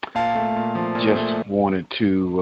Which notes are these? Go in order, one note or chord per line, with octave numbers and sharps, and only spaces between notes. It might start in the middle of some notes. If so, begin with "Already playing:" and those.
A#2 F5 A5
A3
A#2
F3
A#2
A3